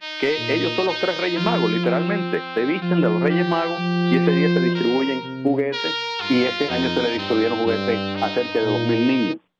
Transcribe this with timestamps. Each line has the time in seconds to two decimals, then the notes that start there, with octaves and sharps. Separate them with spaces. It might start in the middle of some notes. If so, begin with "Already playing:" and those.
Already playing: D#4
0.39 A#2
0.88 D#4
1.36 F3 F4
1.85 C4
2.82 F3 F4
3.30 G4
3.78 F3
4.28 C5
4.75 A#4
5.23 C3
5.73 A#4
6.21 G2 F4
6.69 F2 D#4
7.18 G2 C4
7.66 G2 C4
8.15 D#4
8.64 A#2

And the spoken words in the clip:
que ellos son los tres Reyes Magos, literalmente. Se visten de los Reyes Magos y ese día se distribuyen juguetes y este año se le distribuyeron juguetes a cerca de dos mil niños